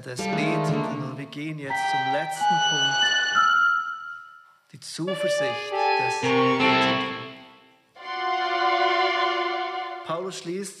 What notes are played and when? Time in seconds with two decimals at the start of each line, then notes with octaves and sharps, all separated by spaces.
0.19 G3 A4 F5
0.33 D#3 G#3 A3 D4
0.69 D3 A3 A#3
1.70 G5 A#5 B6
2.41 G#5 F#6
3.02 A6
3.35 E6 F6
5.08 D5
5.39 G#4
5.72 G4 A4 G#5
6.23 C3 G4 A#4 C#6
6.60 C4 E4 A4
8.00 F4 F#4 D5 F5 F#5 C6